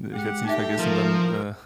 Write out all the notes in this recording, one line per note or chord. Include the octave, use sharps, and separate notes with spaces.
G#3 G4 F#5
A3 D#4 G4 E5
F3 A#4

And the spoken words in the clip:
ich werde es nie vergessen, dann äh,